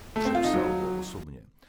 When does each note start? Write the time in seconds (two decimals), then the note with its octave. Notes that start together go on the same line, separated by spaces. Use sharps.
0.16 A3
0.25 C4
0.35 F4
0.44 D#4
0.54 F#3